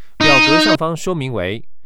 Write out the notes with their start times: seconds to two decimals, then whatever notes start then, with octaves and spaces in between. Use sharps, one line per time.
0.21 D#4